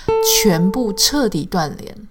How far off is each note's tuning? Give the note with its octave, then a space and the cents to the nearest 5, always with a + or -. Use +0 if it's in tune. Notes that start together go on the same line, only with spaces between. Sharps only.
A4 +20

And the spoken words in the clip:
全部彻底断联。